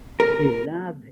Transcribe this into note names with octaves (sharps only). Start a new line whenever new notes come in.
A#4